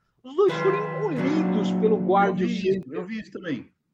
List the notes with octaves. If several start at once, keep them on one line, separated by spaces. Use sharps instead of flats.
D#3 B4 F#5 C6
A#2 F#3 D4 F#4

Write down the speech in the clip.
Os dois foram engolidos pelo Eu guarda. vi isso, eu vi isso também.